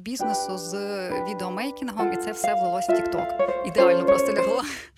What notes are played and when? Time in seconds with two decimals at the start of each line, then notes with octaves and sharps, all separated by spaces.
0.19 D4 G4 B4 G5
1.10 D4 G4 B4
1.99 F4 A4 F#5
2.44 F5
2.88 F4 A4 E5
3.18 F5
3.39 C#5
3.48 C5
3.78 C#4 F4 A4 C5
4.08 C#5
4.38 C5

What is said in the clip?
бізнесу, з відеомейкінгом, і це все влилось в Тікток. Ідеально просто лягло